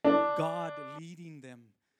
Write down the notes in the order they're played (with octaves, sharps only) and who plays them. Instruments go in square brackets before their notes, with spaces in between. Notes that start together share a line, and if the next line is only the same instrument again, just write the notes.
[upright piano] D4